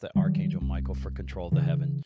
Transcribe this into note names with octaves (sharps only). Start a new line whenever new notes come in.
D#3 F#3 G3
C2
C#3 E3